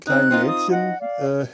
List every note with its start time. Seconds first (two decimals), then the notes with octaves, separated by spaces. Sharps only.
0.07 C4 D#4 F#6
0.31 C4 D#4 F4
0.47 D#6
0.71 D#5 F#5
0.99 D5 F5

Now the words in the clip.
kleinen Mädchen äh,